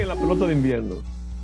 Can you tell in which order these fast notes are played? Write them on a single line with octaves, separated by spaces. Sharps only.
F#4 G#5 D4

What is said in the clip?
en la pelota de invierno.